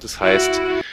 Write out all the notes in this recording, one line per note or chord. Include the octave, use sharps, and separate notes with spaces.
E4 F#4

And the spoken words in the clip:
Das heißt,